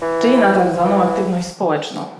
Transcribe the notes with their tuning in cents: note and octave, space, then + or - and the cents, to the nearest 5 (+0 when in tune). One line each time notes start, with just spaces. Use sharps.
E3 +0
E3 +5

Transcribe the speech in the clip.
czyli na tak zwaną aktywność społeczną.